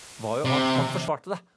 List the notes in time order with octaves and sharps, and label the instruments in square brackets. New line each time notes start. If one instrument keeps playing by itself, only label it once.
[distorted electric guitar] C3